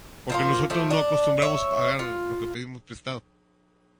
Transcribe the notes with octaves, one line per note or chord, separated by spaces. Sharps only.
F3 A#3 F4
F3 A3
D4
C#5 E5
F4